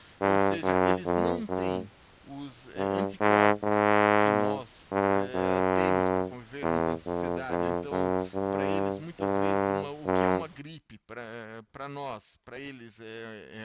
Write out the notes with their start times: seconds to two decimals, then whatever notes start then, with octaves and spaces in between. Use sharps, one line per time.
0.21 G2
0.63 F#2
1.06 F2
1.49 F#2
2.77 G2
3.21 G#2
3.63 G#2
4.92 G2
5.35 F#2
6.62 E2
7.06 F2
7.49 F2
7.91 F#2
8.34 G2
9.20 G2
10.06 F#2